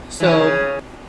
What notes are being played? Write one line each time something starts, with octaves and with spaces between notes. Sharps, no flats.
E3
C#4
C#3